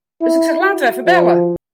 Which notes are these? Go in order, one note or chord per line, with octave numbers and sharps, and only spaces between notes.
E4
F#4
F3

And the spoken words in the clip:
dus ik zeg, laten we even bellen.